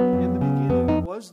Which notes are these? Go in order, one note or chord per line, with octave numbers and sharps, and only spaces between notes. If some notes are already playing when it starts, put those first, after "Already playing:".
Already playing: F#3 B3
F2
C#3
F2 B3
D#4